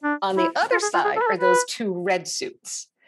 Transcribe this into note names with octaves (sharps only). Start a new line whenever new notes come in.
D4
E4
F4
G#4
F4
G#4
A4
B4
A4
B4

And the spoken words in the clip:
on the other side are those two red suits.